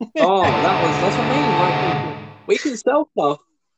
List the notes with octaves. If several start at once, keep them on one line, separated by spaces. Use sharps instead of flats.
G#2 D3